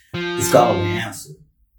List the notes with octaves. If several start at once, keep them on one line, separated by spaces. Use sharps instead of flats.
F3